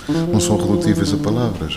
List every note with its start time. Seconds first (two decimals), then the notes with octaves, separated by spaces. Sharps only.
0.08 D3
0.14 E3
0.26 F3
0.72 F3
0.84 E3
0.96 E3
1.06 D3
1.19 D3
1.30 E3
1.41 E3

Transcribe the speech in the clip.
não são redutíveis a palavras.